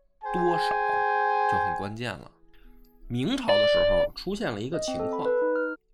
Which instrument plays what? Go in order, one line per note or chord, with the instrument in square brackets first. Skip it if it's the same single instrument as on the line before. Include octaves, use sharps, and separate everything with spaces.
[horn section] G#4 C5 G5 G#5
[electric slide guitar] D5
[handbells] D#5
C4
A4
B5
B4
D#4
F6